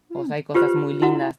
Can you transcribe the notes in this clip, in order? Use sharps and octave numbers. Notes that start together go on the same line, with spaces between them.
F4 G4 B4 C5
E4 F#4 F#5 A#5